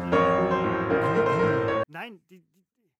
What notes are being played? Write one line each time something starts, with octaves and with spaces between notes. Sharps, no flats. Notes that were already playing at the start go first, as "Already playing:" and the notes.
Already playing: F2
A1 A#4 C#5
F#3
C5
A2
A1 A#4
C5
A3 A#4
C5
A2 A#4
C#5